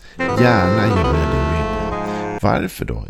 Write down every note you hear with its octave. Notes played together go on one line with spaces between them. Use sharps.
F2 C3 E3 C4
B3
C4
B3
A3
B3
A3
G#2 F3
G#3
G#3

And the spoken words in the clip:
Gärna gör jag din vilja. Varför då?